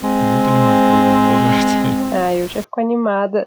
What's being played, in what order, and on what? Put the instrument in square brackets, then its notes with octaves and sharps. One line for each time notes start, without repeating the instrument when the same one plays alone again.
[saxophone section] G#3 C4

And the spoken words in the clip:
muito animado para ver, não vejo a hora aí. Ah, eu já fico animada.